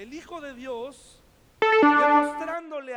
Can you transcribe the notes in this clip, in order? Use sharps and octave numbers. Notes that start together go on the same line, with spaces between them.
A4
A4
D4